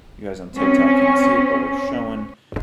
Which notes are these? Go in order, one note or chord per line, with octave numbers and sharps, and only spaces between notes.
C4 C#4